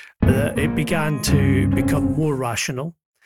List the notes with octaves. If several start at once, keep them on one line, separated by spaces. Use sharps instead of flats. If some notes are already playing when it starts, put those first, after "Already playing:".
A2 G#3 A#3 B3
A#1 A#2 A#3
G#3
C#2 G2 G#3 C#4
F1 G2 C4 C#4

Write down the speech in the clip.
Uh, it began to become more rational.